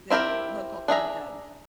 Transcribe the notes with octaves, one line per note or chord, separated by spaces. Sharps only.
C4 E4 G4 A#4 E5
D4 G#4 E5 A#5